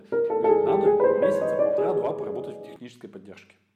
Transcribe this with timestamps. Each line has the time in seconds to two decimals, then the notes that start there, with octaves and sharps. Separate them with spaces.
0.12 A#4
0.30 A4
0.44 A4
0.48 G#4
0.67 G4
0.85 G#4
1.00 B4
1.04 C5
1.22 C#5
1.41 D#5
1.59 D5
1.78 G#4
1.96 G#4